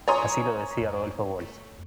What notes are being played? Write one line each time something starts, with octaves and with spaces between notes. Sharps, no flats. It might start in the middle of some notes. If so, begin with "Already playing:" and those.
C#5 G#5 A#5 C6 D#6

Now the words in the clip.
Así lo decía Rodolfo Walsh.